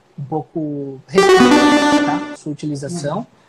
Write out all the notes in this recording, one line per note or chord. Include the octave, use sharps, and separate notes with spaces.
G4
F#4
B3
D4